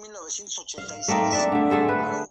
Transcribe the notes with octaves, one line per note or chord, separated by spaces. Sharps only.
F5
A3 A#3 C4 D#4
D4 D5 E5
D3 A3
A3 G#4 A4 C5
B4